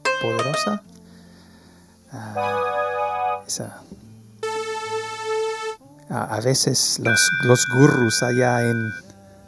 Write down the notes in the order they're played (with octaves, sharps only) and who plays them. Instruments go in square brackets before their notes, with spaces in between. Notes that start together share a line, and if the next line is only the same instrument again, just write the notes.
[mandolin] C5
D#5
D#5
[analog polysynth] B4 D5 F#5 G#5 D#6
[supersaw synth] A4
[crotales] F#6 G6 D7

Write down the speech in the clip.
poderosa. Ah, a, veces los, los gurus allá en,